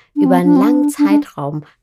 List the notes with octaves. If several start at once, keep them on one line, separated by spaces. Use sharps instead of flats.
D4
C4
D4
C4
D4
D4
D4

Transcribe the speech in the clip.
über einen langen Zeitraum